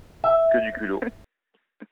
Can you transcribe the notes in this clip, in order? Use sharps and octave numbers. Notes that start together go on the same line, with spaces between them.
E5